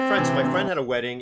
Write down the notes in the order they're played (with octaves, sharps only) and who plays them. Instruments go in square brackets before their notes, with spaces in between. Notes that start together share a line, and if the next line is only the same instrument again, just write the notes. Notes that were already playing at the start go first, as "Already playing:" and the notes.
Already playing: [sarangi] C4
[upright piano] C3 E3
C3